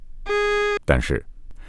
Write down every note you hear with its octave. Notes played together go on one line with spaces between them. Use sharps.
G#4